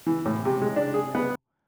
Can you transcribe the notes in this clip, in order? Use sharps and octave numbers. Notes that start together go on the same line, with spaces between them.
E3
A2
C3
G#3
D4
G#4
B3